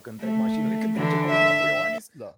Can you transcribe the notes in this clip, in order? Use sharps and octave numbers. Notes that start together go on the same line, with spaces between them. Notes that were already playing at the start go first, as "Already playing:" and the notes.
A3
D3 E3
E5